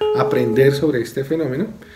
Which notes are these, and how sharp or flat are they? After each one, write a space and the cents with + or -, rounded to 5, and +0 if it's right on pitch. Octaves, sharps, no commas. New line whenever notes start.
G#4 +40